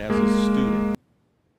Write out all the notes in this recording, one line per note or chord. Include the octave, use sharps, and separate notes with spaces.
G#3 A#3